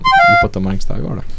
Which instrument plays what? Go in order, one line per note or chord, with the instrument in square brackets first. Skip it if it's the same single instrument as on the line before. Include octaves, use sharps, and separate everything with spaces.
[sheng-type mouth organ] C6
G5
F5